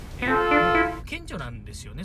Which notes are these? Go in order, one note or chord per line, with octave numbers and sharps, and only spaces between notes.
B3
C4 F4 A4
D4
E4